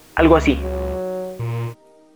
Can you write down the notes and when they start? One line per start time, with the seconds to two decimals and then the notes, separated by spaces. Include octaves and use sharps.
0.18 C#2
0.60 F#3
1.39 A#2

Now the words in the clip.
algo así.